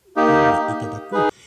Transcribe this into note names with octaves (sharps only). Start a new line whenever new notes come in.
A#3 D#4 G4
D#4 G#4 B4